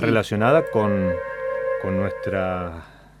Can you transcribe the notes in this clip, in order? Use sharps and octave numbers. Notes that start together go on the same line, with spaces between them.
A#4 C5 C#5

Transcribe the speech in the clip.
Sí. relacionada con, con nuestra,